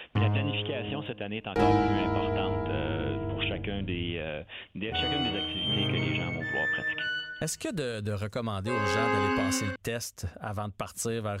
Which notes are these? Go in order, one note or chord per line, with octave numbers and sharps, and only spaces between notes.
G#2
D1 G1 D#2 G#2 E4 A#4 E5
E2 D#3 F#5
G7
G#2 C3 D#3
C#7
D#3 A6
F#6
C4 G#4 C5 C#5 F#6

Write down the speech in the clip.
Mais la planification cette année est encore plus importante euh, pour chacun euh, des chacune des activités que les gens vont vouloir pratiquer. Est-ce que de, de recommander aux gens d'aller passer le test avant de partir vers